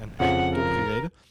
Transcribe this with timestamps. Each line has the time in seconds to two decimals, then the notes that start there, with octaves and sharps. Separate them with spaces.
0.20 F2 C#3 F3 F#5
0.54 A#4